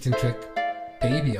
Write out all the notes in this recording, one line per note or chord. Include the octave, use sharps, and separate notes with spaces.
E4 A4 C5 E5
D5 F5
E4 A4 E5
D5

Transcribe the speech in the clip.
den Track Baby